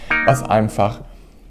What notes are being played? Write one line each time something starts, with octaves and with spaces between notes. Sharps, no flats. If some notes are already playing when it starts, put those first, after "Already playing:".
A#3 D#4 A#4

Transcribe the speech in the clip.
was einfach